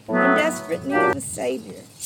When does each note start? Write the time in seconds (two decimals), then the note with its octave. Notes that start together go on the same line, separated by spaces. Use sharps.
0.09 A2 F#3 B3
0.91 A#2 F#3 A#3 D4 G4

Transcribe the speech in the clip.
in desperate need of a Savior,